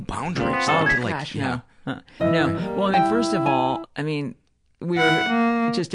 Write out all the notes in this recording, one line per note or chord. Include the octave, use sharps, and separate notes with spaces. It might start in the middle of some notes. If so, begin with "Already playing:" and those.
G2
C#2 A#2 C4 F4
B3
E2 C#3 A4
D2 G3 G#6 B6
E3 E4 D#5
G3 A#3
E4 G5
G#5
E4 F#5
A#3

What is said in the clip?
boundaries. Oh like, like, gosh, yeah. no, Uh, no. Well, I mean, first of all, I mean, we were just